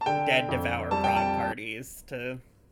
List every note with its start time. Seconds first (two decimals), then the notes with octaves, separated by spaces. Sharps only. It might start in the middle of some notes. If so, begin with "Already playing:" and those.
0.01 A5
0.06 D3 G5
0.48 F2
0.91 G3 A5
1.04 G5
1.17 A5